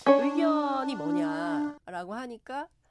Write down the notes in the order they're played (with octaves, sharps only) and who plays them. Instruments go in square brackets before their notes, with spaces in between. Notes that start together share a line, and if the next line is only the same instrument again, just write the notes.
[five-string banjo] C#4 C#5 [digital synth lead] D4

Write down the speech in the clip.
의견이 뭐냐라고 하니까